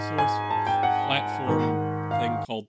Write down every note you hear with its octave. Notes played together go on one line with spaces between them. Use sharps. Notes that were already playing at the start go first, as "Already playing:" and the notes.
Already playing: G#2
G#5
A5
G5
F#5
G#2 D#3
F5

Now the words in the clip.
source platform thing called